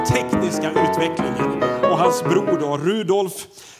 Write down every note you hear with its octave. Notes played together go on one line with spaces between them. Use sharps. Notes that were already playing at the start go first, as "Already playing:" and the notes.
Already playing: E2 A4
B2
G#2
D#3
F#2 A4
E3
C#2
C#3
B2 D#5
G#3 C#5
B3 B4
C#3
D#4